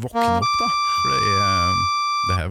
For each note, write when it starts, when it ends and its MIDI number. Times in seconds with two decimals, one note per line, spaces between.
0.14 0.38 58
0.42 2.35 86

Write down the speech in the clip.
våkner opp, da. For det er Det her